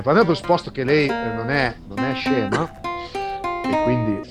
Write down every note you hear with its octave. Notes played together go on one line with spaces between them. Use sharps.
G3
F3
G3
A#3
C4
C4
F4
G4
F4
C4
D#4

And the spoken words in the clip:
partiamo dal presupposto che lei eh, non, è, non è scema e quindi